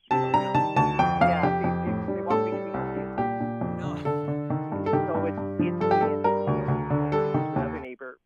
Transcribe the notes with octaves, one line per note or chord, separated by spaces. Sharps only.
C3 A5
G3 A#5
D#3 A5
D2 A5
F2 G5
F2 F5
F2 G4
F2
A2
G3
A2 A4
G3
C2
G3
A#2 G4
A#2
F2
D3
D3 A4
D3
D#3
G2
A4
D#3 G4
G2
G2
F3
G2 A4
G4
G2 A4
G3 A#4
D2
D2
D3
G3 A4
D#3
D#2